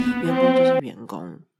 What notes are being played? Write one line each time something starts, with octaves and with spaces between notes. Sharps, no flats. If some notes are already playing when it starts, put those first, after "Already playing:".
Already playing: B3
C4